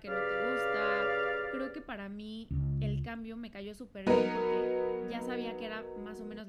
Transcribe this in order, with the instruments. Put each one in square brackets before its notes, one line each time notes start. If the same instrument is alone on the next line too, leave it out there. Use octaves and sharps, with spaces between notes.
[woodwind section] C#3 G4 B4 D5 F5
[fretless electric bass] C#2
[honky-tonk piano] F#3 B3 D#4 A#4 B4